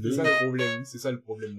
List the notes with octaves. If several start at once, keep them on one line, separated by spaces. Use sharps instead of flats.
D#5
C#5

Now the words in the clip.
C'est ça le problème. C'est ça le problème.